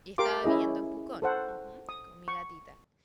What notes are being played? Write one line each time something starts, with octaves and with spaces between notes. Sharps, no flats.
G4 A#4 F5 C6 D6
C#4 E4 G#4 D#5
A4 C5 F#5
D#6
C#6